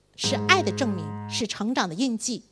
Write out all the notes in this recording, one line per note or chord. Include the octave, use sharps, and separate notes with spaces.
G#2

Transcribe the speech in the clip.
是爱的证明，是成长的印记。